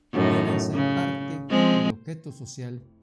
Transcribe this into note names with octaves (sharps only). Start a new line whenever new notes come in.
F#2 A2 D#4
C#3
F3 G#3 C4